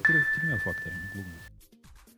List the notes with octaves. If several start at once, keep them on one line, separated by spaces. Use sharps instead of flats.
A6